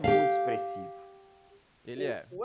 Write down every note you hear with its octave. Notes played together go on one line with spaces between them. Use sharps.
G4 F5